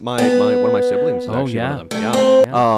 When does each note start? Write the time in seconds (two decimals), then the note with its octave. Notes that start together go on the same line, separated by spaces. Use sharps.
0.18 B3
1.91 A3
2.13 C4